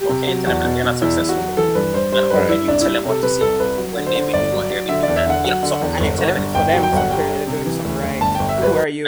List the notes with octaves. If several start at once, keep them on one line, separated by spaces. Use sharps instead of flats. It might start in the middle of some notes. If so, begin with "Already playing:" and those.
Already playing: G4
C3
F#3
E2 F#4
B2
B2
E2 E4
E2
F#4
F#3
E3 A4
G2 B4
G2 C5
G3 C5
G2 B4
G2 E4
C2 D4
G3 E4
C3 A4
C3 B4
C2 A4
C2 B4
F#3
D3
C5
D3
G1 D5
F#3
F#3
D3 E5
E2 D5
E5
D3 F#5
F#3 F#5
D3
E2
G1
G1
G2
G1 G5
F#3 G5
G5
G1 F#5
G3 G5
G3
C3
E3
D2
D2
G1 A5
G1 G5
E5
F#3
B4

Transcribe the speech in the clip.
How can you tell them that they're not successful? true. And how Right. can you tell them what to sing when they've been doing what they've been doing? And, you know, so how can And you it tell them anything? for them, so clearly they're doing something right. Who are you?